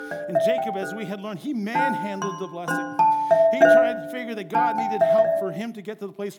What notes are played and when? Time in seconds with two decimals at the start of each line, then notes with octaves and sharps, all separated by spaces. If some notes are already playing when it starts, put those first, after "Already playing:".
Already playing: D4 A4 C5
0.11 D5
0.35 E5
0.58 G5
0.81 D4 A4 C5
1.75 D4 C5 A5
2.22 C6
2.68 D4 C5 C6
2.99 A5
3.31 E5
3.61 D4 C5 E5
4.54 D4 C5 A5
4.78 G5
5.01 E5
5.18 E5
5.25 D5